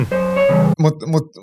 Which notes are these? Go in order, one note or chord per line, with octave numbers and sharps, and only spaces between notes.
F#2 C5
C#5
C#3 E3 G3